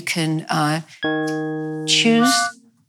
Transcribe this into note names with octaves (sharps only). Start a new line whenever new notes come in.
D#3 G#6
F5 D6 F#6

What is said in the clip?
can uh, choose